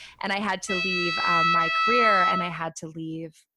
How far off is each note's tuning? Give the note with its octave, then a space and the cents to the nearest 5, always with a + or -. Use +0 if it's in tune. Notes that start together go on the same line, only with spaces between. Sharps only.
E5 -15
E5 -15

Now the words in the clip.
And I had to leave um, my career and I had to leave